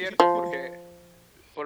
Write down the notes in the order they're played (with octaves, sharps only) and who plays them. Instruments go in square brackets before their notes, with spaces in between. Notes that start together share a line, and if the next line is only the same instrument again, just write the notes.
[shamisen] F3